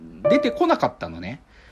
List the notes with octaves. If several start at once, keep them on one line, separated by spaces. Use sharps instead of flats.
D5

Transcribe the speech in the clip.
出てこなかったのね。